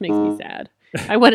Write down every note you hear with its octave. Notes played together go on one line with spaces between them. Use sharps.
G#2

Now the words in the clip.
makes me sad. I want